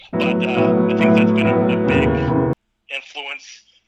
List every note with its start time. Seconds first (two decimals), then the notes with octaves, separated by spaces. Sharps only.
0.13 A2 F#3 B3 E4
0.56 A2 F#3 B3 E4
0.99 A2 F#3 B3 E4
1.41 A2 F#3 B3 E4
1.84 D#2 C#3 E3 B3
2.27 D#2 C#3 E3 B3